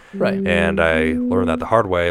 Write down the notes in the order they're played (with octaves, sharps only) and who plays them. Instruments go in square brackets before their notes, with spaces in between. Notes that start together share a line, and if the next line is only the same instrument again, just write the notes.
[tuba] G3
B3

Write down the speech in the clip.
Right. And I learned that the hard way.